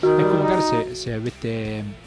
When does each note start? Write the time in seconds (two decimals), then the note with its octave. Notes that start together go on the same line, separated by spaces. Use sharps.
0.03 D#3 F#4
0.22 G3
0.42 D#4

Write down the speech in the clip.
Ecco, magari se, se avete